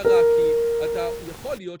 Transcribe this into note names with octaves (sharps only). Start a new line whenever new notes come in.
A#4